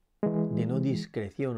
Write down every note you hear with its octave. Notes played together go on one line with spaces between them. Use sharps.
E3 G#3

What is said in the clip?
de no discreción